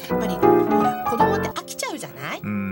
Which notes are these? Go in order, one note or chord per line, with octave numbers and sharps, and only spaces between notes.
B1 B4
A#2 F3 D#4 F4 G4 G#4
A3 D4 G#4
F#5 D#6
G#5 D6
F#1 A4 A5